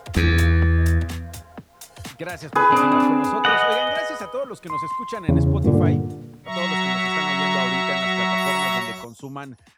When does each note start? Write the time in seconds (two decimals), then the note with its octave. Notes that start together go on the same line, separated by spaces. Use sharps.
0.16 E2
2.55 G#4 B4
2.72 C4 D4
3.45 D#5 F#5
4.70 C6
5.29 E2 C#3
5.64 G2 A#2 D3
6.46 F#3 E5 A#5 C#6